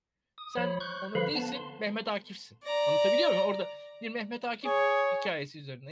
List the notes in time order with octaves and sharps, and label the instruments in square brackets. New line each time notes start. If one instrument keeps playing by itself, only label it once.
[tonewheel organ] D#6
F3 C#5 B5
C#6 F#6 G6
D3 F3 B4 F5 B5
B3 A5
C6
[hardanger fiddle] D5 A#5
[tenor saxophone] G#4 [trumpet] C#5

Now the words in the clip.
Sen Onur değilsin, Mehmet Akif'sin. Anlatabiliyor muyum? Orada bir Mehmet Akif hikayesi üzerine.